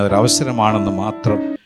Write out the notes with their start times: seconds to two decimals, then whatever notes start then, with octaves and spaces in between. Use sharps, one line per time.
0.09 D4 E4
0.68 D4 E4
1.27 C#4 D#4